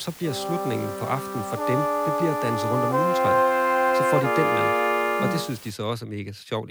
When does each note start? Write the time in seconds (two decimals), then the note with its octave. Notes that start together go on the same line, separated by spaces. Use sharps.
0.23 G3 C4 G4 D5
1.55 D4 G#4 D5
2.88 C4 F4 C5 G5
4.21 A#3 F4 G#4 D5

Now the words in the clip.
så bliver slutningen på aftenen for dem, det bliver at danse rundt om juletræet. Så får de den med. Og mm. det synes de så også er mega sjovt.